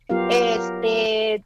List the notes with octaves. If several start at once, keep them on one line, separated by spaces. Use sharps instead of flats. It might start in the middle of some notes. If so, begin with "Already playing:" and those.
F#3 B3 F4 G4 A#4 F5
A#4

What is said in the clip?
Este,